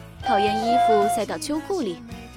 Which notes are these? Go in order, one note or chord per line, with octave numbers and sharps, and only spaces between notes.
G5
F5